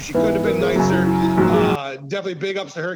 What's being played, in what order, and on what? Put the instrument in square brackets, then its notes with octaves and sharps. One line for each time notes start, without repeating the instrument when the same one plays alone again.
[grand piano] G#2 E3 B3 E4 [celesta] B4
[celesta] A#4
G#4
[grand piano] F#2 C#3 F#3 [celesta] F#4
[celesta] E4
E4
E4
[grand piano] A#1 G#2 F#3 [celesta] F#4
[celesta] G#4